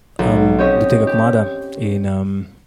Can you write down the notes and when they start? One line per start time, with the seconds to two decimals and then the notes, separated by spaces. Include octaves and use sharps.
0.19 B1
0.58 C4 C#4 G4 C#5 D#5
1.07 G4